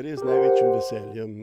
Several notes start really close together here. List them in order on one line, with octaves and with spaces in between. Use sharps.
G4 A#4 C5 F#5